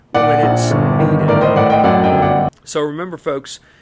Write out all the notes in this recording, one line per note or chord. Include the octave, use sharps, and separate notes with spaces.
A#2 D5 F#5
A#1
G1
D#3
A2 A#4 D5
C5 D#5
A2 D5 F#5
D#5 G5
F#2 D5 F#5
D#5 G5
G1
D5 F#5